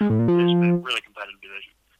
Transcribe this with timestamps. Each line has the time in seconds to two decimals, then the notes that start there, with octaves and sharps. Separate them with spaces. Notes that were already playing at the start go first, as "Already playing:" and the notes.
0.01 G#3
0.10 A2
0.19 A#2
0.28 F3